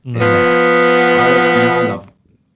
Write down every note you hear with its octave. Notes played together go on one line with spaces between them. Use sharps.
F3 B3